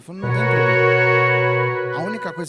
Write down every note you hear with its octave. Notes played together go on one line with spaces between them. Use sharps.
B2 F#4 A#4 B4 C#5